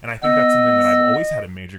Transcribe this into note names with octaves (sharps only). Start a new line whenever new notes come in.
B3 D#5 E6